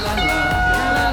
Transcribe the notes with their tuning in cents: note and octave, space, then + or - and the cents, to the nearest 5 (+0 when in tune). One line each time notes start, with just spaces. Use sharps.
F#5 -25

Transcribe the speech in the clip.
la la, ja la